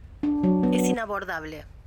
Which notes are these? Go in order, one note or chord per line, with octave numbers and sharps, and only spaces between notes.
D4
F#3
B3